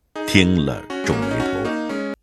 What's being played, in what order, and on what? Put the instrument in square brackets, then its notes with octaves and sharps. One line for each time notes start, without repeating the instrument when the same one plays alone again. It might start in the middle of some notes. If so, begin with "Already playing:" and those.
[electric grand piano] D#4 G#4
C#4 F#4
G#3
A#3
C#4
D#4
C#4 F#4
A#3 D#4
G#3 C#4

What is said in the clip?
听了皱眉头，